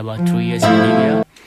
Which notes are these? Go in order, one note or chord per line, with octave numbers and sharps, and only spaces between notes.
F3
F3 A3 E4 E5